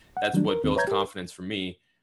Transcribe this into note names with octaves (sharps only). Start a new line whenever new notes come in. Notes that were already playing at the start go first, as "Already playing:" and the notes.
F#5
D#3 F#3 G3 A3 D4
A#4
D#2 C4
B4 C#5 E5 A#5 G6 G#6
G4 A#4